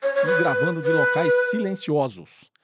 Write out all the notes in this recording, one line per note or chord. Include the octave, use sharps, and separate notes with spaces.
C#5
C#5
B4
B4